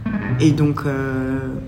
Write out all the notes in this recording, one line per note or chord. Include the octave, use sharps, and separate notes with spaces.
A3
G#3
G2
B2